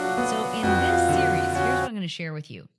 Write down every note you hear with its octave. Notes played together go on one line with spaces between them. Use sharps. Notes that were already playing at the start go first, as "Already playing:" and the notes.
Already playing: F#3 D4 F4 F#4
B3
F2 F#4
F#4
F4
D3 F#4
C#4 F#4